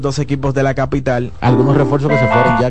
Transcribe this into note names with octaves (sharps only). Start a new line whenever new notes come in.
C4 D4 E4 G4
A3 C5 E5 B5 C7
F5 A5 A#5 C#6 D6 F#6